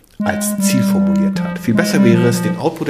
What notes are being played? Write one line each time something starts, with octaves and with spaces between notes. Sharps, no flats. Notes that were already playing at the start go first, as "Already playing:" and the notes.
G#3
G3
F3
G#3
G3
F3
F3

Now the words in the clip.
als Ziel formuliert hat. Viel besser wäre es, den Output